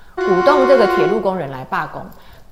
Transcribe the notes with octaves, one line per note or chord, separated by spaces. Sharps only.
F4 F#4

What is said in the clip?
鼓动这个铁路工人来罢工。